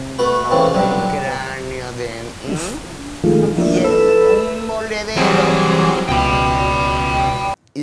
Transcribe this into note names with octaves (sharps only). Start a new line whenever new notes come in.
A3 F#4 B4
A2 C#3 E3 C4
D3 F#3 G3
D#3 F3 G#3 A3 F4
F3 A#3 D4 E4
A4 B4 E6
E3 F#3 G3 C4 G#4
C#2 B2 G5 B5